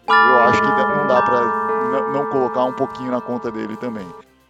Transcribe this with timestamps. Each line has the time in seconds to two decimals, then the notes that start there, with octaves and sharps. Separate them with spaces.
0.08 A3 G#5 B5 D6 F6 A6
0.36 A3
0.44 G#3
0.51 A3
0.62 G#3
0.89 G3
1.16 G#3 A#5 D6 G6
1.42 A3
1.69 A3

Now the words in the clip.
eu acho que não dá para não colocar um pouquinho na conta dele também.